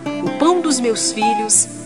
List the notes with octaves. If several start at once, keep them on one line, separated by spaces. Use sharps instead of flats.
D4
C4
G#5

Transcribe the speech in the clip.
o pão dos meus filhos,